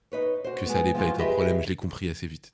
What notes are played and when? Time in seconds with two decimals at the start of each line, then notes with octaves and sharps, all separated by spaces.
0.12 D#4 B4 C#5
0.44 F#4 C5
0.66 G#3 B3
0.95 F3 G#3 B3 C#4 F4 F#4
1.19 G4 G#4 B4 D#5 E5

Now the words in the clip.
que ça allait pas être un problème. Je l'ai compris assez vite.